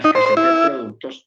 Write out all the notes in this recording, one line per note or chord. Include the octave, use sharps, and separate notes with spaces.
D#4
C5
C5
E4